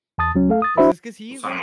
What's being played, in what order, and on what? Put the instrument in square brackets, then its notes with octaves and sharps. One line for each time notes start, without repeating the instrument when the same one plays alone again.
[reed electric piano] E2 A5 D#6 A6
C#2 F#3 C#4
A3 A4 F5
D#6 A6
D4 E4 F#4 C5 E5 B5